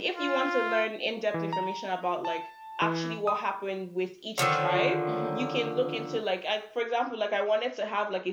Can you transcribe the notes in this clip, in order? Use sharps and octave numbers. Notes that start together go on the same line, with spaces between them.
F4
E3
A#5
A5
E3
D#6
D3 D#3 F3 C#5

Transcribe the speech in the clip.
If you want to learn in-depth information about like actually what happened with each tribe, Mhm. you can look into like I, for example, like I wanted to have like a